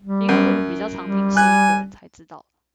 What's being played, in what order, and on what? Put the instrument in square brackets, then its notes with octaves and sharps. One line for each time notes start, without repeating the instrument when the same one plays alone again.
[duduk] G3
[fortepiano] F#2
[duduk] G3
[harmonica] G#5 [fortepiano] F#6